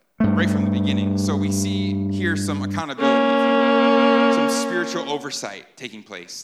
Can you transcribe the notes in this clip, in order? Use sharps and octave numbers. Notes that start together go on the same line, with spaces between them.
G2 A3
A#3 C#4